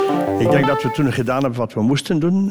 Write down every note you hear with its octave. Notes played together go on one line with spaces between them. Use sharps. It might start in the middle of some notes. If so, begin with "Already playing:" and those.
Already playing: G4
D3 F3
G2
D3 F3
A4